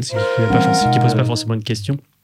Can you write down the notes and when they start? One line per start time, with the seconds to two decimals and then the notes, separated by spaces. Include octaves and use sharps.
0.11 F4 A#4 C5
0.50 E3 G3 C4 C#4 F#5
0.81 B2 G#3 D#4